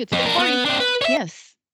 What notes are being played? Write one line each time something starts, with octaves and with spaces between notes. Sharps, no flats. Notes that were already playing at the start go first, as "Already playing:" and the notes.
F2
D4 A#4
B3
C4 D4
B4
C#5 E5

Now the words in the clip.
It's a big party. Yes.